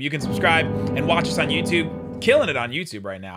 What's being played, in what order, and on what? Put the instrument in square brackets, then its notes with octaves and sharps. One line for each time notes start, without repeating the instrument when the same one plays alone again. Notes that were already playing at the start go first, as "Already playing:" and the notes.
[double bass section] G#1 F2 D3 G3 G#3 B3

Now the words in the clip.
You can subscribe and watch us on YouTube. Killing it on YouTube right now.